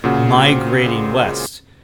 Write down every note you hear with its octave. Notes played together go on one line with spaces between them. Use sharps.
A#2 C#3 F#4
C4
G#3
G#3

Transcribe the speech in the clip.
migrating west